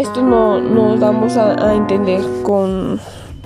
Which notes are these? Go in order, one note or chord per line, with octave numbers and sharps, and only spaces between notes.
G#3
F#4
B3
B2
B3
F4
D4
G#3
B3
F#4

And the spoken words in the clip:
esto no nos damos a, entender con,